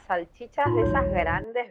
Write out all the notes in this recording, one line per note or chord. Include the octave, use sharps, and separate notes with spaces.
A2 D#4 F4 C6
A#1 D#2 G3 C#5
D1 D3